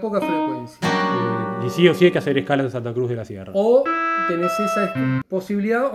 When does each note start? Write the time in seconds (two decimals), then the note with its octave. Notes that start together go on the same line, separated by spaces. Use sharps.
0.22 D#4
0.82 F#3 G3 A#3 D4 F#4 G4
3.86 E4
4.43 E5
4.95 C3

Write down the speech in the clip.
poca frecuencia. Eh, y sí o sí hay que hacer escala en Santa Cruz de la Sierra. O tenés esa posibilidad,